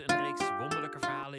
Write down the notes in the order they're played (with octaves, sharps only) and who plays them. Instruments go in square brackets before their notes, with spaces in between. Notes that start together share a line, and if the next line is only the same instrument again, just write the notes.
[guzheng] F4
G4
A4
F4